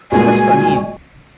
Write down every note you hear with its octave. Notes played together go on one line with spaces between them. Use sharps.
C#2 A#2 G3 G#3 F#4 G#5